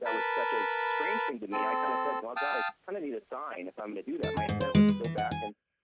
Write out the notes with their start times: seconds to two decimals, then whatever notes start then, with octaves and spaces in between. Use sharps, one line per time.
0.05 A#4 B4 A5 B5
1.52 C4 A4
2.36 F5 G5 A5 D#6
4.23 A4
4.37 G#5
4.49 G#2
4.60 C5
4.75 G#3
4.89 B4
5.04 E3
5.18 F#5
5.31 G#5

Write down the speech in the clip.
that was such a strange thing to me. I kind of said, "Well, God, I kind of need a sign if I'm going to do that." My intent was to go back and